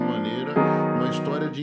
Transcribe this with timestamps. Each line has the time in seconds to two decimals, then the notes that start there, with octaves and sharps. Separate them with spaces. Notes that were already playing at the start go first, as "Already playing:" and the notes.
Already playing: F3 A#3 D4
0.56 D#3 F#3 B3 D#4 G#4